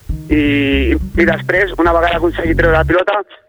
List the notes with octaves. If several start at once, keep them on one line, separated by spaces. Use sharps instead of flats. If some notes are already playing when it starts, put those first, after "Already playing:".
D#3
A#1
A#1
C#2
F#3
G3
C3
F1
A#1
G#1
F#1
C#2